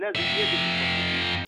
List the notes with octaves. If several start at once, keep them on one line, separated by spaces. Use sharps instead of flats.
F2 E5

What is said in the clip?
لازم يجب التنظيم هذا.